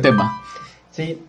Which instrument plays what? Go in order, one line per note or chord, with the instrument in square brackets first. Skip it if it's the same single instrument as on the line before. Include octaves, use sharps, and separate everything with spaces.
[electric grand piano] D6
G6
B5